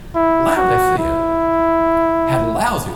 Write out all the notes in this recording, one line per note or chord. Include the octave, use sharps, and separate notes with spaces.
E4
F#4
E4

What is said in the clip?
Laodicea had lousy